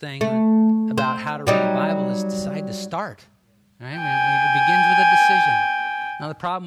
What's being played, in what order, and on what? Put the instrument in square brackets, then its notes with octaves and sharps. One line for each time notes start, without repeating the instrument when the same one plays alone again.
[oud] A3
C4
F#3 G3 D#4
[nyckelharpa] G5 G#5